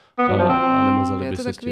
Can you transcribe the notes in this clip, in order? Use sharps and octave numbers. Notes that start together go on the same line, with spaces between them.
B3
F#3
F3
C4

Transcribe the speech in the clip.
A, a nemazali Je by to se s tím.